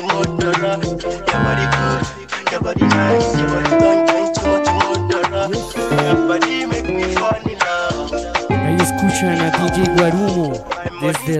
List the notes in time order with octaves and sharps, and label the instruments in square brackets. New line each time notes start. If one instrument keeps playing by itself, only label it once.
[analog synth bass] E3
[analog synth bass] C#2 [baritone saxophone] A#2
[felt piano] G#2
A#3
D3
E4
D4
A5
[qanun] F4 A#4 G#5 D6
D3 E5 C#6
E4 F4
F#3 G#5
[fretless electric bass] G2 [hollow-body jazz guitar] C4 C#4 G#4 [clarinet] G5 [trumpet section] G#5